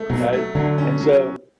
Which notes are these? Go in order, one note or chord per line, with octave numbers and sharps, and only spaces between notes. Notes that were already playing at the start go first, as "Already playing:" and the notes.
Already playing: A3
B2 F#3
A3
D3 F#3
C#4
F#3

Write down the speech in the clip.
right?" And so,